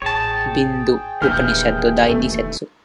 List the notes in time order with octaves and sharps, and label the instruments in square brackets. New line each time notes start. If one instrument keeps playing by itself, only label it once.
[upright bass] A1 [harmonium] G#4 G5 [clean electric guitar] C#5 A5
[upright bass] D#1 A#1 [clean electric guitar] D#2 E3 [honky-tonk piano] F6 G6
[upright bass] E1 E2 [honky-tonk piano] A3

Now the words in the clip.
ビンドゥウプニシャッド第2節